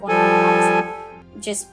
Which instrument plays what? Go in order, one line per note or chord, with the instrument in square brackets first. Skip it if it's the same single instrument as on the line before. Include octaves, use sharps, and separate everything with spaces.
[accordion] F3 G3 A4 G#5